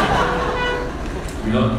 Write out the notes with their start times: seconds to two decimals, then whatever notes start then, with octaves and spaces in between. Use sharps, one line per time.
0.10 B3
0.56 B4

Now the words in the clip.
Pinga fogo.